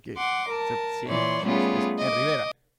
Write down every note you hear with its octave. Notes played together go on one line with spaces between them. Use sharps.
F#5 C6 D6
A#4 A5
A#2 E3 C#5 D5 C6
G3 A3 B3 C#4 F4 G#4
D#5 D6